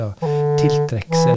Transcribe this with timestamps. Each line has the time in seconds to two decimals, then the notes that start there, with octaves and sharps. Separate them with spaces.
0.22 E3
0.26 D3
1.10 E3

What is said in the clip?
å tiltrekke seg